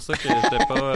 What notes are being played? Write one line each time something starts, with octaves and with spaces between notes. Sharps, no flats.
G#5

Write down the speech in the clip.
ça que j'étais pas.